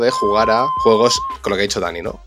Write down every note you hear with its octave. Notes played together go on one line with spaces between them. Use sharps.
C6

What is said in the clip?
de jugar a juegos, con lo que ha dicho Dani, ¿no?